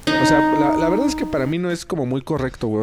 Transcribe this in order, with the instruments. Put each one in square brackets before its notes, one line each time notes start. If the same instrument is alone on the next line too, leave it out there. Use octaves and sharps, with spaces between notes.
[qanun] D#4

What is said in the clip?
O sea, la, la verdad es que para mí no es como muy correcto, güey.